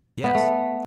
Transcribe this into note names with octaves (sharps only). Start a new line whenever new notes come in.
B3
A3